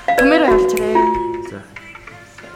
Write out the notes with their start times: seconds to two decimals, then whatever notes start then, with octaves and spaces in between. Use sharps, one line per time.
0.08 F5
0.18 B4 D5
0.48 F#4
0.95 F4